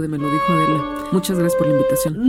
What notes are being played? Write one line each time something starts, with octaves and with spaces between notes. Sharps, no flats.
C#5
D4
C5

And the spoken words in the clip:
de Me lo dijo Adela. Muchas gracias por la invitación.